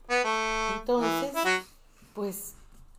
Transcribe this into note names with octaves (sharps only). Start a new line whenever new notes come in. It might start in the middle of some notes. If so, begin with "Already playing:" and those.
B3
A3
E3
E4
F#3 F#4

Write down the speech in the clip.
Entonces, pues,